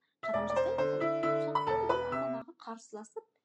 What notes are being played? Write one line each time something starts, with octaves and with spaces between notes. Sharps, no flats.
E5
E1 D5
D5
C5
D3 C5
E4 E5
D3 E4 E5
B5
E1 A4 A5
B4 B5
C3 E5 E6